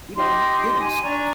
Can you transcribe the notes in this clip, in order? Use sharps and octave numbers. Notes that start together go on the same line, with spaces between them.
D#4 G4 C6
G#5
D4 D5 A#5 C#6